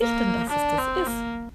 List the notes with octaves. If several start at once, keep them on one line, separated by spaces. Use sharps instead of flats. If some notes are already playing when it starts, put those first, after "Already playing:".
Already playing: A#3
D4
C4
A#3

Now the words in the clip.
ich denn, dass es das ist?